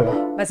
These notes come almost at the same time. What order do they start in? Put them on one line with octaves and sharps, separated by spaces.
E4 B4 A4 D4 F4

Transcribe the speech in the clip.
lá. Mas